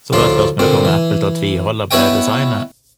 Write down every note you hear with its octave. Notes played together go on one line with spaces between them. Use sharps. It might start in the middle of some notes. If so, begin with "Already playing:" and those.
D2 A2 F3 D4 C6
A#2 D3 C4
E3
B3 E4 B4 C#5 D#5 G5